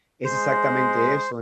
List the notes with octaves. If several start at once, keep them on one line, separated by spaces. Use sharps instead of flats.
G#3 C5